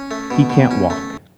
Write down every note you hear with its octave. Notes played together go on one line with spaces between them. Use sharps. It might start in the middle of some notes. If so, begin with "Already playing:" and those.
Already playing: C#4
A3
B2
B2
C#4
A3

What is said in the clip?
He can't walk.